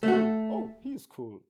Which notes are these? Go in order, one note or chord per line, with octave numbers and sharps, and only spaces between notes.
A3
F#4
A3